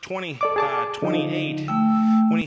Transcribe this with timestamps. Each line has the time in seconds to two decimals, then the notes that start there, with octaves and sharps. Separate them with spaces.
0.41 A4 D5 D6
0.56 G#4 A5 D6
1.02 D3 F3 D#4
1.68 A3 G5 E6